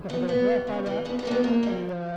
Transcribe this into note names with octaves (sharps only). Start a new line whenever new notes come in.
G3 B3
A#2 B3
G3
C#3
E3 G3
C#3 B3
B3
E3 G3 A#3
B3
A#2 A#3
G3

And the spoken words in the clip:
تحت الأشراف. قال